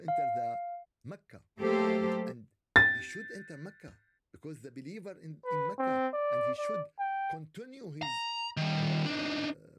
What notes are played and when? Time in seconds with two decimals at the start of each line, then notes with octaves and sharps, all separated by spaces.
0.08 F5
1.59 F#3 A3 A#3 G4 A4 C5
2.76 A6
5.45 B4
5.79 C4
6.14 D5
6.58 D5
6.99 G5
8.02 A#5
8.57 D#3 G3
9.06 D4 D#4